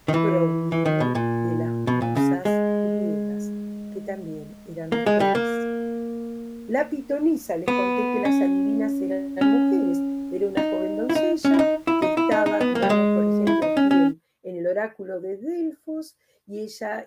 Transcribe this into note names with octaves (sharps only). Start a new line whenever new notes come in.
D#3
E3
E3
D#3
B2
A#2
B2
A#2
C#3
G#3
A#3
G#3
G3
A#3
B3
C#4
C#4
D#4
E4
D#4
C#4
E4
D#4
E4
D#4
E4
D#4
D#4
B3
A#3
G3
G#3
E4
D#4
C#4
C#4